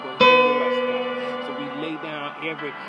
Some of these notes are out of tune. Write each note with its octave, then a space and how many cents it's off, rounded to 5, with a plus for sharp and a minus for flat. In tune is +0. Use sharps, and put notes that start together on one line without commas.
B3 -15 B4 +45